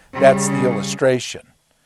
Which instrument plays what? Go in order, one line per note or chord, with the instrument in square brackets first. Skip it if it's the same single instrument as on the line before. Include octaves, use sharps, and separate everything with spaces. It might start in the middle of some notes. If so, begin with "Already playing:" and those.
[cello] C#3 G3